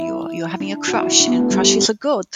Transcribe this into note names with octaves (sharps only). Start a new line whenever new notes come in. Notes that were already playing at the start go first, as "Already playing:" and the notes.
Already playing: E4
D4
F#4
E4
F#4
E4
D4
B3
A3
G3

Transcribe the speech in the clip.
You're you're having a crush, and crushes are good.